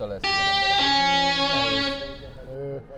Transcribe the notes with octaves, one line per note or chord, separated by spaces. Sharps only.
G4
C#4